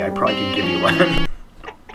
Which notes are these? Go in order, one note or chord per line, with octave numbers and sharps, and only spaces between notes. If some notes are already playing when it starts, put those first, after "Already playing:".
Already playing: G3
G3
C4
C4
F3 C#4
E3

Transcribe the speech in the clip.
I probably can give you one.